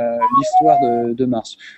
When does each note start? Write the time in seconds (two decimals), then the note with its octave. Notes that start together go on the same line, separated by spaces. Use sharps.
0.21 B5
0.31 C#6
0.42 D#5
0.52 F#5
0.63 F5